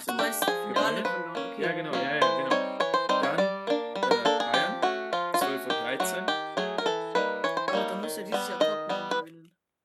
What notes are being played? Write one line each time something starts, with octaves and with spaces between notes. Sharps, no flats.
F#4
A3 D4 G4
G4
F3 G#4
A3 D4 C5
F3 B4
A#3 C#4
F3
A#3 C#4
E3 C5
G3 C4 D#4 C#5
E3 C#5
C5
G3 C4 D#4 C5
C#5
G3 D5
A#3 D4
G3
B4
A#4
A#3 D4 A4
G#4
F3 G4
A3 C#4 F#4
F3 F4
F4
A3 C#4 F#4
D#3 G4
F#3 A3 F#4
D#3 G4
F#3 A3 G#4
A#4
E3 A4
G3 A#3 D#4 B4
E3 C#5
C5
C#5
G3 A#3 D#4
D#3
G3 B3
D#3 D#5
G3 B3
B4